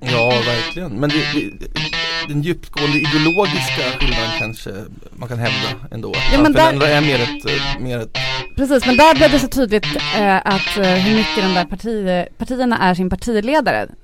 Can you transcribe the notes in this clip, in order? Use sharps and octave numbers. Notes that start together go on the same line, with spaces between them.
D#3
A3
E3
D3
D#3
E3
D#3
D3
D#3
D3
C3
C3
C3
E3
C3
C3
C#3
D3
C#3
D3
C#3
C3
B2
C#3
D3
D3
D#3
F3
E3
C3
C#3
D#3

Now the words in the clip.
Ja, verkligen. Men det, det, den djupgående ideologiska skillnaden kanske man kan hävda ändå. Att Ja, men där- är mer ett, eh, mer ett Precis, men där blev det så tydligt eh, att eh, hur mycket de där parti, partierna är sin partiledare.